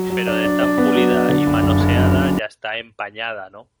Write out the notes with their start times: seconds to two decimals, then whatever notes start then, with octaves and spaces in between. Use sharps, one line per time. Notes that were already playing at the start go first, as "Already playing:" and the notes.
Already playing: F#3
0.10 F#3
0.27 D4
0.44 D4
0.61 D4
0.78 B3
0.95 F#3
1.11 D4
1.29 D3
1.46 F#1
1.63 F#1
1.80 F#1
1.97 F#2
2.13 F#1